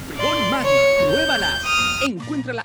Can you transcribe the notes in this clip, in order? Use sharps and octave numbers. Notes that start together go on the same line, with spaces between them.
D5 C6
C#5 C#7
G6
D#6 F6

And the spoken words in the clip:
frijol Maggi. Pruébalas. Encuéntrala